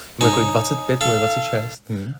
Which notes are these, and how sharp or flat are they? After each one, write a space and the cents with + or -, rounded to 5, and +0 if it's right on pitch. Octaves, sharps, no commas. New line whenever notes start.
D#4 +0 C#5 -20 G#5 +30
A4 +0 F5 -25